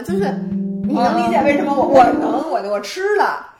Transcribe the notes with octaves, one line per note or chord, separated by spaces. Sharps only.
G3
F3
G3
G#3
A#3
A#3
D#4
D4
F4
C4
D4
D#4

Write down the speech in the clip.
就是你能理解为什么我、我能我我吃了，